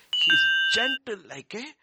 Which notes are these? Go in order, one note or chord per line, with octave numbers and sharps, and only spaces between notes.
F#7
F7
G6